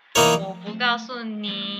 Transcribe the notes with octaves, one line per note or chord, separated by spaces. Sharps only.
E3 A#3 D#4 A#4 C#5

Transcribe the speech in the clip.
我不告诉你。